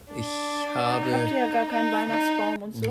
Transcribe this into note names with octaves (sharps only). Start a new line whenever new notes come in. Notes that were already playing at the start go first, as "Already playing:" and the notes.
D4
D#4
D#4
D#4